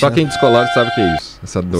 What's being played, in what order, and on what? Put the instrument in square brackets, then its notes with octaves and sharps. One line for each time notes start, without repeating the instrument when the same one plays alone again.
[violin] F5 G5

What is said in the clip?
Só né? quem descolore sabe o que é isso, essa dor.